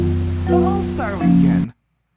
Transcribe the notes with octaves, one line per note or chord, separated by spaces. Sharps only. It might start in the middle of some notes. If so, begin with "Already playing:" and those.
Already playing: F2 D#3 F#3 B3 F4
F#3 B3 F4 B4
C#3 F3 A#3 C#4